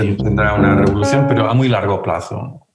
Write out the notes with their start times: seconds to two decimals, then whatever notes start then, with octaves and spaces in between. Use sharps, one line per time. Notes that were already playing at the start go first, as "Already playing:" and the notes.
0.19 C2
0.58 D2 G2
1.02 C#4